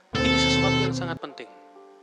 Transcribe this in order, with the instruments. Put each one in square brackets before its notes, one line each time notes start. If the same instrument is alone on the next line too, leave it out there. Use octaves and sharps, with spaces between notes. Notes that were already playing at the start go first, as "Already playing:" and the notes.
[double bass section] D#2 B2 C4 [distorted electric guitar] A4